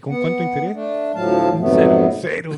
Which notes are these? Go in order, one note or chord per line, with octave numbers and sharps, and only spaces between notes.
B3 F#5
A3 D4
D2 A2 F3 F#3 F5 A5
F2 G#2 C3 F#3 A3 B3